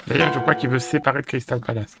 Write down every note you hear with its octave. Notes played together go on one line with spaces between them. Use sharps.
A2 A#3 F4 B4 F#5 C6